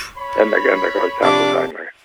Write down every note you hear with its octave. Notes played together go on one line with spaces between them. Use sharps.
C#5 B5
C3 F3 D4 D6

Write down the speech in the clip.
Ennek, ennek a társaságnak.